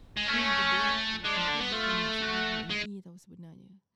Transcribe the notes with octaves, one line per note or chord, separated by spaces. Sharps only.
G#3
A3 C#4
G#3 D4
F3
D3
B3
A3 F4
F#4
G#3